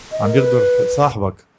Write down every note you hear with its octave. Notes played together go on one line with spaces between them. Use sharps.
D#5
A#4
B4